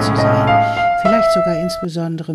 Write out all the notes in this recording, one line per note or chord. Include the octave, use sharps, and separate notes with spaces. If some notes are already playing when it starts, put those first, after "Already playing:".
Already playing: B1 A2 F3 G#3 C#4
D#5
F5
F5
E5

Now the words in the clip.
zu sein, vielleicht sogar insbesondere